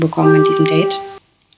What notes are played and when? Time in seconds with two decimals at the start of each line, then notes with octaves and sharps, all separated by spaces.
0.21 G4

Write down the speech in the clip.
bekommen in diesem Date.